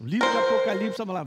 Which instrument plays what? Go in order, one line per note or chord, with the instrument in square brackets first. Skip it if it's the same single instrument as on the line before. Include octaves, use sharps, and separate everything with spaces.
[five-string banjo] A#4 C5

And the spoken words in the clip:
O livro de Apocalipse